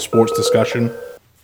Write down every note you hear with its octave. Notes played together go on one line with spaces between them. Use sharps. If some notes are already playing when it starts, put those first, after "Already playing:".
A#4
A#4
B4
C#5